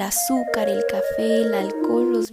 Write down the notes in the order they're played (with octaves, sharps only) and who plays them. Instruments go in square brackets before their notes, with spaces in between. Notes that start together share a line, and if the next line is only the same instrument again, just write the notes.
[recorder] F5
D#5
A#4
C#5
A#4
C#5
D#5
D#5
C#5
A#4
D#4
F4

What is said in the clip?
azúcar, el café, el alcohol, los